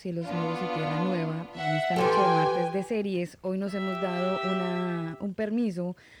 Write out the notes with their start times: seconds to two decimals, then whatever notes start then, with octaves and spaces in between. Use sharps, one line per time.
0.23 B3 D4 F4
1.55 E5 F#5
1.96 E3 F3 G4 A4 G5 G#5
3.70 G4 E5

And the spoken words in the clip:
Cielos Nuevos y Tierra Nueva. Y en esta noche de martes de series, hoy nos hemos dado una, un permiso